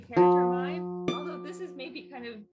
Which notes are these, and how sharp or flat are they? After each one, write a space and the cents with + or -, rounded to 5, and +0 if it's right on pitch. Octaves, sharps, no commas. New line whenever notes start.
F3 +40
D6 +15